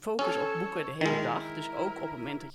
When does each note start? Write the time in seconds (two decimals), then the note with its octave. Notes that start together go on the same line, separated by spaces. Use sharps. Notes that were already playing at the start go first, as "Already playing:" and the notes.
0.19 C#4 A4 C#5
1.01 D#3 G#3 E4 A#4